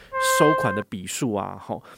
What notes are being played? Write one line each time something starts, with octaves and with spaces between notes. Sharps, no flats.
C5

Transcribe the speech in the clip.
收款的笔数啊，吼